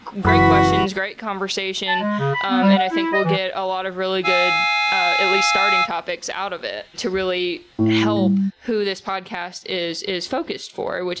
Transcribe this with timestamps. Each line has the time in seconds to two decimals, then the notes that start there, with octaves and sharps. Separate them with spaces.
0.25 F#1 F#2 E3 F#4 B5 B6
1.88 A5
2.00 G#3
2.19 C#3
2.34 B5
2.50 B3
2.62 G3
2.76 F#5
2.91 E4
3.13 D#5
3.24 E3
4.24 F5 G#5 E6
7.79 A2
8.17 G3